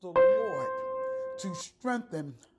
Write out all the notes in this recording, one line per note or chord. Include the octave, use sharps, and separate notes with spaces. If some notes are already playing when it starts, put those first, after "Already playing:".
C5